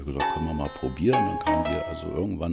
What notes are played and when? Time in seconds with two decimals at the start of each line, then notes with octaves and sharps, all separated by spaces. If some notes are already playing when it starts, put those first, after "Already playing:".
0.20 C#3 F#4 A5
0.65 C4
1.13 G#4 C#5 G5 G#5
1.47 E3 D#4
1.65 E5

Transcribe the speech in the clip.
ich gesagt, können wir mal probieren. Dann kamen die also irgendwann